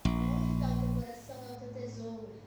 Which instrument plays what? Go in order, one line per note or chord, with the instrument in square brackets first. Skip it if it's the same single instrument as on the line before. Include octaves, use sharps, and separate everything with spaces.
[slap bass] A#1